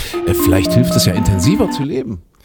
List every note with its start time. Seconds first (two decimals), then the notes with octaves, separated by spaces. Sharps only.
0.14 F4
0.39 D4
0.65 F3
0.91 F#3
1.17 B3
1.43 D4
1.68 B3